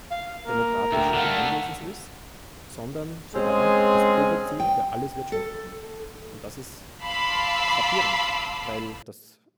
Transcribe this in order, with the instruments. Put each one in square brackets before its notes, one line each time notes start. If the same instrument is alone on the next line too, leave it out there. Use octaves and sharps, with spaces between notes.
[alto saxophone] F5
[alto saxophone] A#3 [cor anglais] A#4
[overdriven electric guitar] D2 [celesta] A4 G5 [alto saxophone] E5
[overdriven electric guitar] D3 A3 [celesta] F5 F#5
[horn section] G#3 C4 C#4 G#4
[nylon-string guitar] G5
A4
[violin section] F5 A5 B5 C6 D6 E6